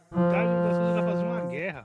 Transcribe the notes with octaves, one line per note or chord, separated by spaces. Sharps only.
F3